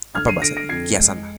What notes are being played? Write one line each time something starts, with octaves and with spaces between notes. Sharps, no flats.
D3 F6 G#6
C7 D#7
D3 A#6 D7
A#6 D7
F2 G#6 C7
G#3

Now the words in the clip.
apa bahasanya? Kiasan lah.